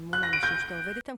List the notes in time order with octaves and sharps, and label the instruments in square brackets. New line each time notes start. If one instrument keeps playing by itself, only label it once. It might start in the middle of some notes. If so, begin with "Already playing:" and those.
[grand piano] F#6
A#6
D7
G6